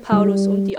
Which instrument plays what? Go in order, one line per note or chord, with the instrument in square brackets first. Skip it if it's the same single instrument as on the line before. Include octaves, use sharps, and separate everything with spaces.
[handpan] G3